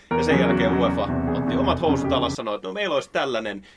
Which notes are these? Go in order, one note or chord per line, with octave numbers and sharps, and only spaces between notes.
E2 A#4
C#3 F#3 G#4
E2 F#4
C#3 F#3
E1
E2 C3
E1 G#4
E2 C3
F1
F2 C#3
F1 G4